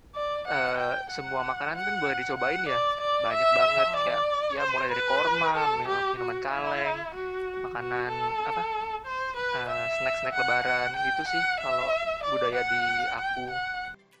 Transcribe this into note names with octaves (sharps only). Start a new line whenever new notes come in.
D5
F#5
G5
F#5
F#5
F#5
D5
D5
E5
D5
C5
B4
A4
G4
F#4
E4
F#4
F#4
A4
C5
B4
E5
F#5
F#5
G5
F#5
E5
D5
F#5
G5
F#5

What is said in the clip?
eh, semua makanan kan boleh dicobain ya banyak banget Ah. kayak ya mulai dari korma min- minuman kaleng makanan apa eh, snack-snack lebaran gitu sih kalau budaya di aku